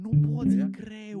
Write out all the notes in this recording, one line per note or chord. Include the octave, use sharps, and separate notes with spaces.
D3
G3 C4